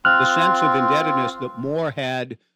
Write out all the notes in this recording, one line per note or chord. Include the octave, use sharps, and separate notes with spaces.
C4 F4 F6 F#6